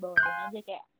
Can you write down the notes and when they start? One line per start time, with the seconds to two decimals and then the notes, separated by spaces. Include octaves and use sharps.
0.17 G6
0.20 F#6
0.23 C6
0.26 G#5
0.29 F5